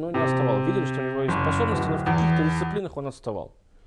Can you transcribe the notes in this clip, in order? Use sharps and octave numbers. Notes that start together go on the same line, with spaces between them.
C3
F#1
D1
E2